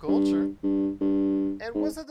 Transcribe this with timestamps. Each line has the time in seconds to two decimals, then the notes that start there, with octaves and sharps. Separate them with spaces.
0.08 G2
0.63 G2
1.01 G2
1.75 G#2